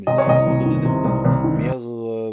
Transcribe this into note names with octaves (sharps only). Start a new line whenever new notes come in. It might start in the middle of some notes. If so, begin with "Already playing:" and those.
C3 D#5
C#5
C2 D#5
C2
D#3
C3
C2
C2
D#3